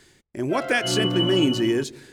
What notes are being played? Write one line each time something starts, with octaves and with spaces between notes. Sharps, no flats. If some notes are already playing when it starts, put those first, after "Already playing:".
C5 E5 F5
B2 F#3 D4 F#7